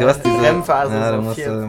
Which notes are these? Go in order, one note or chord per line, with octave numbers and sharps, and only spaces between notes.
F4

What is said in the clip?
du hast diese REM-Phase, ja, du so viel.